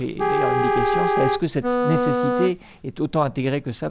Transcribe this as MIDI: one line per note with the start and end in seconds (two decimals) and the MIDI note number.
0.20 1.34 67
0.20 1.34 68
1.63 2.45 59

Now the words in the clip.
Et d'ailleurs, une des questions, c'est est-ce que cette nécessité est autant intégrée que ça